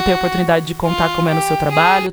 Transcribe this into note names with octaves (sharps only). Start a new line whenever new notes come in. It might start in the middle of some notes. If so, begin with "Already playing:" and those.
Already playing: F#4
F4
G4
G#4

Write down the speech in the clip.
tem a oportunidade de contar como é no seu trabalho,